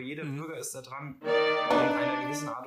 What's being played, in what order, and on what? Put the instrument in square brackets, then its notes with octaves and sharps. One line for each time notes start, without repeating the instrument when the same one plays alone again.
[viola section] D#3 D5
[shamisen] B3 D#4 [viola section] D4 [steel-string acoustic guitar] D5